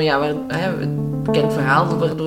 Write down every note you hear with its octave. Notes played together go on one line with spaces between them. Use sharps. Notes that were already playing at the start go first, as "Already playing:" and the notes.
C4
C4
D3
A3
D3
A3
C4
A3
A3
D3
F3
A3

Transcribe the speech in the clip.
Ja, waar, hè, bekend verhaal, waardoor